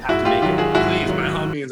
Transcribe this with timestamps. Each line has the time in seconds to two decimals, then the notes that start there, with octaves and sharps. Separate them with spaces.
0.09 G#2 E4 F#4
0.25 F4 G4
0.41 D#3 F#3 F4 G4
0.58 F#4 G#4
0.74 G#2 E4 F#4
1.07 D#3 F#3